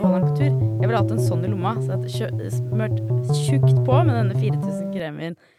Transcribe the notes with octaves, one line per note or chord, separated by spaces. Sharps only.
F#3
D3
C3
A2
B2
A2
B2
A2
B2
A2
B2
C3
B2
B2
A2
B2
B2
A2
B2
D3
C3
C3
B2
B2
A2
B2
C3
D3
G3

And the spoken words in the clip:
beholderen på tur. Jeg ville hatt en sånn i lomma. Så jeg smørt tjukt på med denne 4000 kremen